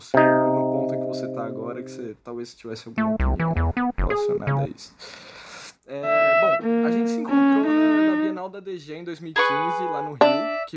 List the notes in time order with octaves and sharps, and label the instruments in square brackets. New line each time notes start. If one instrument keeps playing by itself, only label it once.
[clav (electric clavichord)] C3 D#4
[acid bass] A3
C2
E3
E2
B3
F#1
G#4
C#3
[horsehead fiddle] E5
A#3
C#4
D#4
[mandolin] G#4 B4 C#6
[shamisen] D4 [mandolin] D5 E5